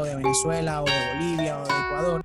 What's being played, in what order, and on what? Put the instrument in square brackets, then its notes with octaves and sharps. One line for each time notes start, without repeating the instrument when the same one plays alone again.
[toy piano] G4 G#5
[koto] C#5 G5 A#5
[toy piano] E5
[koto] F#4 [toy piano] B5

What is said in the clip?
o de Venezuela o de Bolivia o de Ecuador,